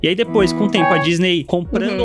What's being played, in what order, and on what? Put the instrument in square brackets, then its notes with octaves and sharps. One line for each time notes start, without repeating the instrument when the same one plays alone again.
[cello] E3 B3
[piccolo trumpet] C#5 [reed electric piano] G5 G#5